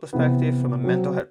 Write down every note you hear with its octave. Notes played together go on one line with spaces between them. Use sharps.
C3 E3 B3
F#3 C4 F#4